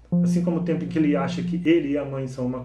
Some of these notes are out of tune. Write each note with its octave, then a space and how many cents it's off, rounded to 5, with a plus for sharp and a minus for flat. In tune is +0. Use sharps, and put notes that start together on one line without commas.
F3 +5